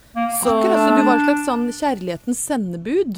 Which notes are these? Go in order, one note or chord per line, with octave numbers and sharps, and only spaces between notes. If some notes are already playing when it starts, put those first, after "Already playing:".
A#3
C4
D4